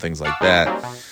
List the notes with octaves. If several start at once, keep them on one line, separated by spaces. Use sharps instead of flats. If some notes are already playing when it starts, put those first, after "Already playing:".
F5 F#5 A5 C#6 D6 E6
G#3 D#4 F4 B4 C5
F#3 G3 A#3 C4 C#4 D#4
B2